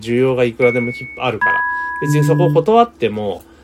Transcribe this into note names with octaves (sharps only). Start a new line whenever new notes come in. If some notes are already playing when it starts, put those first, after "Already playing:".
C#7
B5 G#6
D3